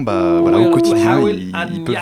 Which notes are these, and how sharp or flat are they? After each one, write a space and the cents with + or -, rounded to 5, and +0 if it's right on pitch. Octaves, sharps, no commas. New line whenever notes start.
E4 +40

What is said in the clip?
bah, voilà, au quotidien, ils, peuvent